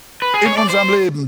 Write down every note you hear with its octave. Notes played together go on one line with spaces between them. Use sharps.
B4
G#4
C#5
D5
C5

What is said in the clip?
in unserem Leben.